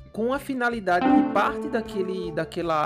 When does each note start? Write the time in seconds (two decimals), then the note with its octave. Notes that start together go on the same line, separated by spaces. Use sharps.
1.01 A3 C4 D4